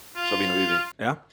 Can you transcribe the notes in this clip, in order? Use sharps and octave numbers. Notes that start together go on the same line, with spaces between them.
F4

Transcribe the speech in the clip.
så vinder VB. ja,